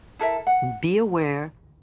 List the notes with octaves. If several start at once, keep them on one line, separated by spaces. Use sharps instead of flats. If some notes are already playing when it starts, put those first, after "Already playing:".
E4 A4 A#4 E5
F#5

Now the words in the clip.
And be aware